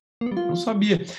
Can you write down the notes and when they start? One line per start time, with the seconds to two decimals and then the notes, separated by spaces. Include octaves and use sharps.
0.21 A#3
0.26 B3
0.32 G3
0.37 F4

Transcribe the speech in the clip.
Não sabia.